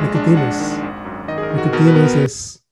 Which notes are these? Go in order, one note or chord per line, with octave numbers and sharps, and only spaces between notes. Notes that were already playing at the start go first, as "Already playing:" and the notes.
Already playing: A#1 G#3
D4
D4 F#5
D#3
G#1
F#2
D#3 D#5
G#4
A#4
D#3
F#4
B2 A#4
B4
B3
A#4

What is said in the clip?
Nicodemus. Nicodemus is